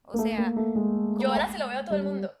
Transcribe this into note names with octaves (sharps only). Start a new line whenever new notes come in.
A#3
A3
A#3
A3
G#3
G3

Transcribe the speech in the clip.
O sea... Yo ahora se lo veo a todo el mundo.